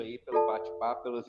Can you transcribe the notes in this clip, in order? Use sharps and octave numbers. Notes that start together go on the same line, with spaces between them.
F4 A4 D5 A5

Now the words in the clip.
aí, pelo bate-papo, pelas